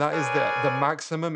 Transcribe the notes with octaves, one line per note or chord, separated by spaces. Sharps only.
G#4 A#4 B4 C#5 D5 G#5